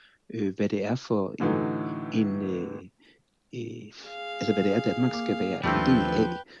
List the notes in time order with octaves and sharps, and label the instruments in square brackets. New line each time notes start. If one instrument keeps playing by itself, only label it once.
[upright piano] A2 D3 E3 F#3 D#4
[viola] G#4 F5
[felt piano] A#3 D6
[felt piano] D#2 D4 [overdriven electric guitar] F3 [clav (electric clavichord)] G3 A3 C4 [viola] B4 G5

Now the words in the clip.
øh, hvad det er for en, en øh, øh, altså hvad det er, Danmark skal være en del af.